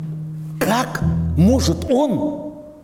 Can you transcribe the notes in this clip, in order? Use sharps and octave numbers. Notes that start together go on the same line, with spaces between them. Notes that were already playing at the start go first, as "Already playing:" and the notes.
Already playing: D#3
E2 B2 E3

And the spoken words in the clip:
Как может он